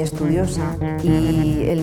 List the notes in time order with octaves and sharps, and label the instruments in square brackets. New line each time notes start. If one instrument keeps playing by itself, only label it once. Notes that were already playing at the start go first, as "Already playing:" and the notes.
[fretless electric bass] D3
D#3
E3
F#1 F2 C#3 F3
E3
D#3
B1 A#2 D#3
E3
D#3
D3